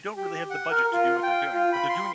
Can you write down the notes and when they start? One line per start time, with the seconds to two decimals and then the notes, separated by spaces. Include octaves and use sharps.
0.17 G4
0.51 F#5
0.71 A#4
0.93 F4
1.23 G5
1.54 F4
1.73 B5
1.90 C6